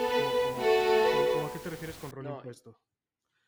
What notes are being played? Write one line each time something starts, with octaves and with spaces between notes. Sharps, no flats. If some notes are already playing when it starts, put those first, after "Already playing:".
Already playing: B3 A4
B4
A3 F#4 A4
B4